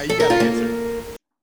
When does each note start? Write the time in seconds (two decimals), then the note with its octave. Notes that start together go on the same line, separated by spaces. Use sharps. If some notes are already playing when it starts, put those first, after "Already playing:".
0.09 A4
0.20 A#4
0.30 F4
0.40 A#3